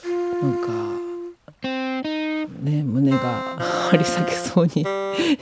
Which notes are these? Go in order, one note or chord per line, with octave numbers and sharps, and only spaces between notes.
F4
C4
D#4
C4
F3
G3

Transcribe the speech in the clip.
なんかね胸が張り裂けそうに